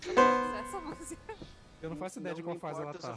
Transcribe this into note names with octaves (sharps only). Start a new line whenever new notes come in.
B3 C5